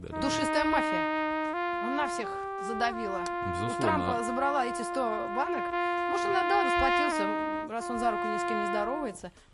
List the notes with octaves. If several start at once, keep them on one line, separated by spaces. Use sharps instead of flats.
D#4
F4
G4
F4
F4
D#4
F4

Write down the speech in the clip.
далее. Душистая мафия. Она всех задавила. Безусловно. У Трампа забрала эти 100 банок. Может, он отдал, расплатился, раз он за руку ни с кем не здоровается.